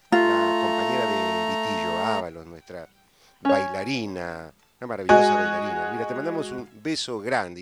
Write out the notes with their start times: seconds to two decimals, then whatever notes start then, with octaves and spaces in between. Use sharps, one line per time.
0.12 A3 F4 A#5
3.45 C#4 C#5
5.09 G#3 F#4 D#5 G#5